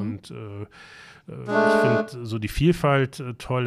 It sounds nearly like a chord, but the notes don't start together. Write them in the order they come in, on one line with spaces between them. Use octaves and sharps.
G#3 D4 A3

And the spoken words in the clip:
und äh, ich finde so die Vielfalt äh, toll.